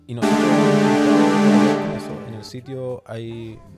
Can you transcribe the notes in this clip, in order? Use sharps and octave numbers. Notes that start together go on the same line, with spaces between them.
D3 G#3 A3 D4 G4